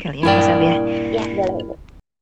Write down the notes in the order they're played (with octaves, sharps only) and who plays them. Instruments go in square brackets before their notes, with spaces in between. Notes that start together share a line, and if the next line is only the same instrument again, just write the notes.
[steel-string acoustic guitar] G2 A#2 G5 [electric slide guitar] E4 A#4 D5